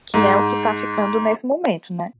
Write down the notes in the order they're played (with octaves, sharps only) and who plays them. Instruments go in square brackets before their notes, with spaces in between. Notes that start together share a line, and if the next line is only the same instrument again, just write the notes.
[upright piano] G#2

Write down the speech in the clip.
que é o que está ficando nesse momento, né?